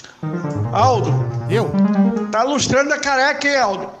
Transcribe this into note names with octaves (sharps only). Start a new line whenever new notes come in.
D#3
F3
D3
G#2
A#2
G#2
A#2
C3
A#2
A#2
A#2
C3
D3
G3
G#3
G3
A#3
G#3